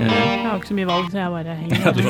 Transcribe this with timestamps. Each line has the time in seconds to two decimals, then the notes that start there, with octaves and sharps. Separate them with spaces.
0.09 G3 A#3
0.89 F3